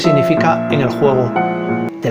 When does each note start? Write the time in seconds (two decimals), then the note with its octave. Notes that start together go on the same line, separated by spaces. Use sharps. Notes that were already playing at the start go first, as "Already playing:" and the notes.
0.04 F3 E5
0.37 A#2
0.70 A#2
1.03 G#3
1.36 F3 F#5
1.69 A#2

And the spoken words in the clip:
significa en el juego de